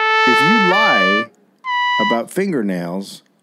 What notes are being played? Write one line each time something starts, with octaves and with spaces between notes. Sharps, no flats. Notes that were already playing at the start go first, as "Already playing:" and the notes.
Already playing: A4
D5
B5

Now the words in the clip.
If you lie about fingernails,